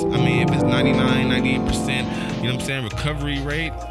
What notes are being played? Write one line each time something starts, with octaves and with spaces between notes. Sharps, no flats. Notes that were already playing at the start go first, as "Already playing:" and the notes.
Already playing: E3 G3
D3 F3
D3 F3
B3 D4
A3 C4